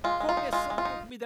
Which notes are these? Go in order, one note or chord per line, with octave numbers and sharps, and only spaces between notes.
G#3 F4
G#3
F4
D#4
G#3 F4
G#3
F4
D#4